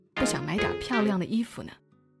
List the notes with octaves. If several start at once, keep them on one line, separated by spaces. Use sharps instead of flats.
D#3 G#3 F4
F2 G#4
G4
C3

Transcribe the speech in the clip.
不想买点漂亮的衣服呢？